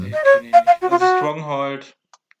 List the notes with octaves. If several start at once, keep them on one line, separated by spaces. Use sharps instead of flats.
D#5
C#5
F5
F5
F#4
F4
F#4